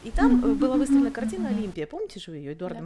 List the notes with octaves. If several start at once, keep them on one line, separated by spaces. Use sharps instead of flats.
C#4
B3
C#4
D4
D4
C#4
A3
A3
G#3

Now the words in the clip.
И там э, была выставлена картина Олимпия, помните же вы ее, Эдуарда да.